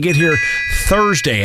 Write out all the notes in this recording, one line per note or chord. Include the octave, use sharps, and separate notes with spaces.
D#7
G#6
B6
D7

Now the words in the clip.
get here Thursday.